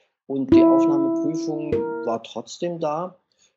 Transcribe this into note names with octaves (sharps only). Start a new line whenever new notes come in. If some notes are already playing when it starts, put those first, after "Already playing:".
E4
A#4